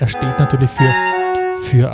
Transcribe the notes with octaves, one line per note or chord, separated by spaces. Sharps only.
A2 B3 G#4 A4 G5
F#3 F5 G#5 A#5
F#4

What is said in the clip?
er steht natürlich für, für